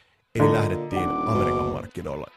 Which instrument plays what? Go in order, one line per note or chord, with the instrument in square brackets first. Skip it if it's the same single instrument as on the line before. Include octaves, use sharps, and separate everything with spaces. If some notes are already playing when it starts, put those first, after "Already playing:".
[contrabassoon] A#2 [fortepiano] D3 [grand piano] D#5 A#5
[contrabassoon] D#1 [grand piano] D4 F#5 [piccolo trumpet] D6
[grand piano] F#1 [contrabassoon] B2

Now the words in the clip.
Eli lähdettiin Amerikan markkinoilla.